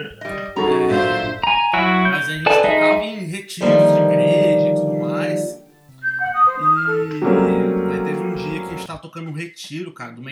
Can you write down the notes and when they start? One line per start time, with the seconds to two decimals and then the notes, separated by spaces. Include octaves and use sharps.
0.21 G3 D#5
0.56 F#3 C#4 D#4 F#4 G#4 A4 A#5
0.90 A#2 D4 F4 C5 E5
1.43 G#5 A#5
1.73 F#3 E4 F#4 E6
2.05 G6
2.46 A4 B4 D5 G#5 A5
2.64 G#3 D#4 G#4 D#5 E5
3.61 D3 D#3 F3 G3 A#3
6.02 G6
6.19 F#5
6.33 D#6
6.46 C5
6.58 D#6
6.75 F6
6.86 A4
7.22 F#3 G3 A3 A#3 C4 C#4